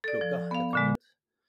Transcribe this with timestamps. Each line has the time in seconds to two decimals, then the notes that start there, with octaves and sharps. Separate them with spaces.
0.04 A4 D5
0.21 F3
0.51 B3 F5
0.73 A#2 D3 G#3